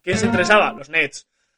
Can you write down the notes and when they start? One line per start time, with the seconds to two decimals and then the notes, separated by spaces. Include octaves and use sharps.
0.13 A3
0.23 A#3
0.33 F4